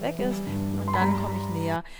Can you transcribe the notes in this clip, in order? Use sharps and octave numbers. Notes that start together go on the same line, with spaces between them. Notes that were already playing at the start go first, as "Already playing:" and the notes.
Already playing: E3
G3
G2
G2
C6
B5
G3 A#5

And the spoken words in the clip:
weg ist. Und dann komme ich näher.